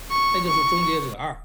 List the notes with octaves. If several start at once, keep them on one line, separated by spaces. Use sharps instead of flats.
C#6
C#6